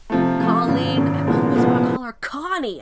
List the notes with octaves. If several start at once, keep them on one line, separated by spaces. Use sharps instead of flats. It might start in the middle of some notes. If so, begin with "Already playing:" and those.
C3 F3 A3
C3 F3 A3
G#1 F#2 C#3
G#1 F#2 C#3
C2 A#2 F3 G#3 B3
C2 A#2 F3 G#3 B3